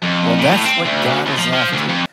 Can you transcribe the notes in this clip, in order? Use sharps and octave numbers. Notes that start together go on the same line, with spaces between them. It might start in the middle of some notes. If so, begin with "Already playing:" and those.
F2
A#2
A2
C4
D2
D2
D#2
F3
F3
D2
F2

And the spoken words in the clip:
Well, that's what God is after.